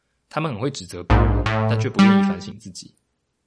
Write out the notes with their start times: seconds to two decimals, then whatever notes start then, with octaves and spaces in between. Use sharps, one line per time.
1.10 A#1 G#2
1.46 A2
1.99 G3